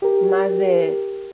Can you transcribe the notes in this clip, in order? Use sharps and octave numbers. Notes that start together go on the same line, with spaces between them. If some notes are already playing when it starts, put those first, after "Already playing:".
G4 A#4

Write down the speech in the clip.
más de